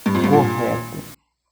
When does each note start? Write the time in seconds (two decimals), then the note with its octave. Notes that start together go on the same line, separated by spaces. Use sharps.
0.06 G2
0.15 F2
0.24 G2
0.33 A#2